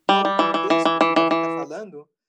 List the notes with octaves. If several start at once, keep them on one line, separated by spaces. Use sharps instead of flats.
G3
G3
E3
E3
E3
E3
E3
E3
E3